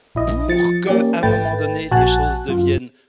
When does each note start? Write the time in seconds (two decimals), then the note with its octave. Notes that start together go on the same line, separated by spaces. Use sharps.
0.15 A#1 E4 D#5
0.48 F3 A6 C#7
0.87 A#3 C#4 G4 D5
1.23 G#1 A3 B4 G5 A6
1.91 A#1 F#4 G#5 A5 F#6
2.49 F#2 F4